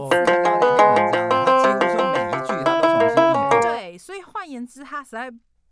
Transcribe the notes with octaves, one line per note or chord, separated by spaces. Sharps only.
F3
F3
G#3
B3
G#3
F3
F3
C4
C4
C3
F3
C4
F3
C3
C3
E4
E4
A#3
E4
C#4
A#3